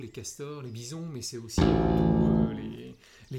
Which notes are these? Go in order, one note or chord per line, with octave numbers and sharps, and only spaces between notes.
A1 D2